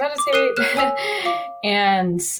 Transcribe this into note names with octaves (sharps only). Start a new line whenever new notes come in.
D6
A#4 D#6 F#6 C7 D#7
C#5 F6 F#6 E7
C#5 G#5 E6 F7
F5 D6